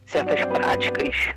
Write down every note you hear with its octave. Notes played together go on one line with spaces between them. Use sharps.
G2 F#3 B3 F#4 F#5
D4 D5
C4 C5
B3 B4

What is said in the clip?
certas práticas,